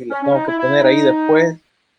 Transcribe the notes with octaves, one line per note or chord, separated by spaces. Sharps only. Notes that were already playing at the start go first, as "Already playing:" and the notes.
C#4
C#4
D#4
E4
E4
D#4